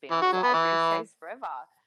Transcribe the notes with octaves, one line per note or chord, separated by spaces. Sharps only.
E3
F#4
F#3
B3
E3